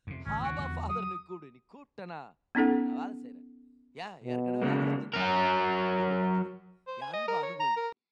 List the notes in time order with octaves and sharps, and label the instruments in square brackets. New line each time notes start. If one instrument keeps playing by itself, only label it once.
[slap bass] F2 C3
[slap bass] G#1 C#2 [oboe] C#4
[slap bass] D#2 C#3 [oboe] F#4
[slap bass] E2 D3 F3
[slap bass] F#3 [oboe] D#6
[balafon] B3 C#4 D#4 A4 F#5
[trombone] B2
[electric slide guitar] C#3 G#3 A#3
[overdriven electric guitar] F#3 A#4
[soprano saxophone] C5
G#5
D#5
A#4
C#5
A#5
A#4